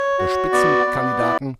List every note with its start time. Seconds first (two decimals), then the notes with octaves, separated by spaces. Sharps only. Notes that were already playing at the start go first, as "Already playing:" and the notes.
Already playing: C#5
0.19 F#4
0.53 B3 D5
0.87 B3
1.21 E4